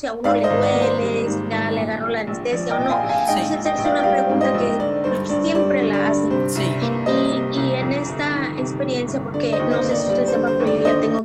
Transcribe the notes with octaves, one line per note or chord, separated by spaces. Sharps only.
G#2 D5 F5
C5 D#5
G#1
D5
A#3
C5
G3
G#2
G#1
A#2
A#1
A#1
F3 D5
D#5 G5
A#2
F5 G#5
A#1
F5 G#5
G#2 D#5 G5
A#1
D#5 G5
A#1
D5 F5
G5
G3 D5 F5
G#2
C5 D#5
A#1
D3 D5
G2 C5
G2 D5
G3 D5
D3
D5
G2
C3 C5
C2
A#3
G3 C5 D#5
C3
C2
F2
G1
D#3
C3
F2
G1
D3 D5
C5 D#5
D#2
C5 D#5
A#3
D5
G3 D5
C5
D3
C5
D#2
D5
D3 C5 D#5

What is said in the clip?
si a uno le duele, si ya le agarró la anestesia o no. Sí. Entonces es una pregunta que siempre la hacen. Sí. Y, y, en esta experiencia, porque no sé si usted sepa, pero yo ya tengo